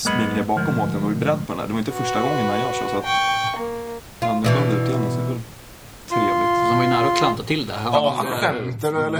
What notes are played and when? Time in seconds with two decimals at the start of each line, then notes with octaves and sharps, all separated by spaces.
0.05 F#2 G#3 A#3 B3 D#5 B5
0.56 D2 G#2 F3 A#4
1.91 F#4 B4
3.03 G5 C#6
3.57 A#3
4.22 F4
4.44 B2 E3 D4
6.11 F4 C6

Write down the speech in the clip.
smyger ner bakom målvakten och är beredd på den där. Det var inte första gången han gör så, så att... Ja, nu gav det utdelning, så det är väl trevligt. De var ju nära att klanta till det. Han, Ja, skämtar du, eller?